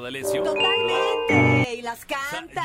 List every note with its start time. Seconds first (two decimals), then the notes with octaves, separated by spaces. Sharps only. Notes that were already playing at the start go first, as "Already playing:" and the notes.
0.21 B1 G2 G4 D5
0.56 A#4 A5 B5 D#7 F7
0.89 D#4 G4 C5
1.29 D2 G2 B2 G#4 A4 C#7